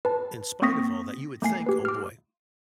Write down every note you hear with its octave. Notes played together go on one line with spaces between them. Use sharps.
B4 A5
A#3 C4 C#6 D#6 A#6 B6
A3 A#3 G#5 C7
G4 B4
D6 F6